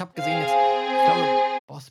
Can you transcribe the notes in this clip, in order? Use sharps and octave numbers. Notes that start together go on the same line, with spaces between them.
C4 G#4 F5
G#5